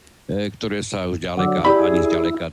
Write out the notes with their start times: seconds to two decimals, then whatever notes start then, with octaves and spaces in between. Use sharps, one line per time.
1.37 D3 F#3 F#5 D6 E6
1.65 E4 G4 G#4 D5 B5